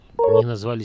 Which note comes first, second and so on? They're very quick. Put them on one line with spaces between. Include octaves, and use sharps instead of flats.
A#4 C#5 A4